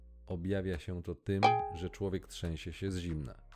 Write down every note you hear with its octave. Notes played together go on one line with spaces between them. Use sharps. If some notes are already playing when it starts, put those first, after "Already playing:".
G#4 G5 G#5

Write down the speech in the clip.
Objawia się to tym, że człowiek trzęsie się z zimna.